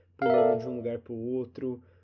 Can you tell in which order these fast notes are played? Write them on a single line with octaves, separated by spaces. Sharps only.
F5 A#4 E5 D5 A4